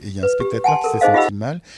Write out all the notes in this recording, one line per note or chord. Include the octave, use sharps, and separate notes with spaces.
B4
G4
F#5 G#5 A5 C6
A4 A#4
D#4 G#4 C5 D#5 F5
F4 G4 D#5 F#5 B5 E6